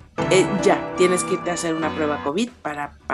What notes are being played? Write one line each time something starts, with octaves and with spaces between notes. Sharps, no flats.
C2 D3 E3 A4 E5
D4
A#3 D6
D5
F#2 B3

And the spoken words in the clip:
eh, ya, tienes que irte a hacer una prueba COVID para,